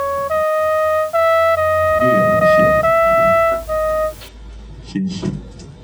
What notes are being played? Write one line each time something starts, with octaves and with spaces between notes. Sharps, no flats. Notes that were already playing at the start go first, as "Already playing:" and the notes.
Already playing: C#5
D#5
E5
D#5
D#5
D#5
E5
D#5